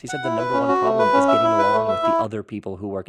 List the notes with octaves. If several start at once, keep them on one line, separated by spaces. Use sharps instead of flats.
F#5
E4
B4
C#4
F#4
A3
B4
C#4
E5
E4
B4
A3
E5
E4